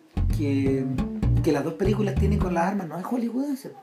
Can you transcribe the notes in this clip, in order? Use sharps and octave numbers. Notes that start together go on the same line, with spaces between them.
F1
A2
C#3
A3
A#1
D4
C3
D#2
F#3